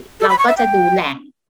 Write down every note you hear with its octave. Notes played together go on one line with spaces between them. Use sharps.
A4
B5
C#6
E5
G5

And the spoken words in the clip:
เราก็จะดูแหล่ง